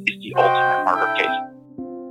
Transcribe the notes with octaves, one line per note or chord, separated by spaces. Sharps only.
F#4 C5 D#5 G5
E4 A4 E5 G5